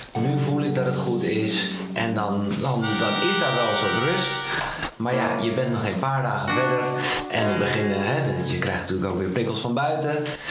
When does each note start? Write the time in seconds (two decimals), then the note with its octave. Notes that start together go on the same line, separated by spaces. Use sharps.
0.15 F#2 G3 A4 F#5
2.83 G4 A#4 F#5
5.12 A#3 E4 C#5
6.47 D4 F#4
7.38 B2 G#3